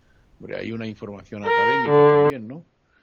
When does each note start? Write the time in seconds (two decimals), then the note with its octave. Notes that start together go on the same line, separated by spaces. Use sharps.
1.46 A#4
1.89 D3